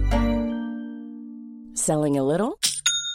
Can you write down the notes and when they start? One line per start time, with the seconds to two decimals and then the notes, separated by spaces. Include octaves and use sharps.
0.11 A#3 D4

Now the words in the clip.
Selling a little